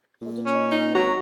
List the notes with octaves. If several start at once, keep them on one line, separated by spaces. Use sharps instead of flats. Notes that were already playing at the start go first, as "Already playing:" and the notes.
A#2
C#4
D#4
G#1 F#3 F#4 A#5